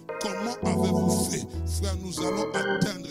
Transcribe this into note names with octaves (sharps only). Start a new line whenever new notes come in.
A#4 C5 D#5
F#2 E3 F#3 A3 B3
E2
D#4 A4 C#5 C6
G3 G4 A#4 C5 F#6 G6